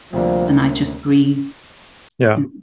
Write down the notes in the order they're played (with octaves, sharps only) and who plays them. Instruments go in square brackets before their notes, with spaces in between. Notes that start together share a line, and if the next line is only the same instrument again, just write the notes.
[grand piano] D2 C3 G3 A#3 D4 [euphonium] F3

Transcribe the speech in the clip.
and I just breathe. Yeah.